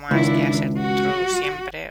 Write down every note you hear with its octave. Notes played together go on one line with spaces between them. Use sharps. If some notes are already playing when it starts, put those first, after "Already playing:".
C#2 D#3 D4 E4
F#4